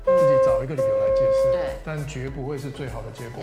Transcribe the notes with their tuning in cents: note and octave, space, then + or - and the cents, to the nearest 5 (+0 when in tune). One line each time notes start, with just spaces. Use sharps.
C5 +25
C5 +40